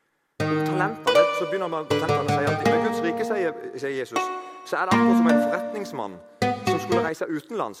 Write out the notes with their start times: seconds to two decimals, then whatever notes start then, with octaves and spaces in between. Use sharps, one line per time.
0.40 D#3
1.07 B4
1.15 D5
1.90 D3 B4
2.09 D3
2.28 D3
2.47 D#3
2.65 A#3 G#4
4.16 F#4
4.91 A#3 F4
5.29 D4
6.42 B3
6.67 F#4
6.92 A#3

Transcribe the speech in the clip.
Om talentene så begynner man med talentene å si at med Guds rike sier, sier, Jesus, så er det akkurat som en forretningsmann som skulle reise utenlands.